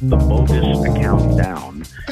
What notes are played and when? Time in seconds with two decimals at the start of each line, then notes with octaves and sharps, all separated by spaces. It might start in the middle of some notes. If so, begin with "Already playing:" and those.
Already playing: C3
0.12 C#2 D#3
0.37 C3
0.49 D3 E3
0.63 C#2
0.87 A#2 D3
1.12 A#1 D#3